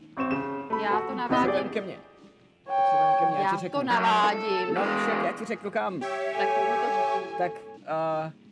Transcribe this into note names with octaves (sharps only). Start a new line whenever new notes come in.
A1 C4 C#6 E7
C#3 E7
A3 B5
F#4 A4
D#2 C3 B3 E4 D#5 G7
G4 G#4 D5
C#5 G5
F#2
A4
E2 G#3
G4 C#5 E5
A4 G#5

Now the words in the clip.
Já to navádím. Potřebujeme ke mně. Potřebujeme ke mně, já, Já ti řeknu. to navádím. No, však já ti řeknu kam. Tak mi to řekni. Tak, uh,